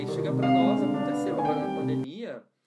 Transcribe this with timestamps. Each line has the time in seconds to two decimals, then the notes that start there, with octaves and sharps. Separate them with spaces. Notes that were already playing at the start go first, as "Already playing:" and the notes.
Already playing: B2 G3
0.08 D#3
0.26 C3
0.43 C4 F5
0.60 G#3
0.77 D3
0.94 D4
1.11 B3
1.28 D#3
1.39 G#5
1.45 C4 G5
1.62 G3
1.80 C3